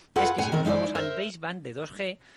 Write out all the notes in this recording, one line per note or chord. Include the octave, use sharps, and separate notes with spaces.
F4 G#4 A4 B4 F5 F#5
A2 F#5 G#5
D#3 C4 A#4
G#3 D#4 E4 C5 D5
A#4 C5 E5